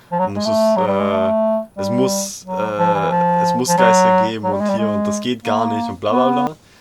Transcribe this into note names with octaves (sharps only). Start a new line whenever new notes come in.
F3
F#3
G#3
A3
F#3
G3
G#3
A3
G3
F#3
F3
E3
F3
F3
F#3
F#3
G3
G#3
G3
G#3
A#3
B3